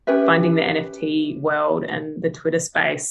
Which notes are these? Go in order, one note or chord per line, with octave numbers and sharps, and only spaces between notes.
C#4 G4 B4 E5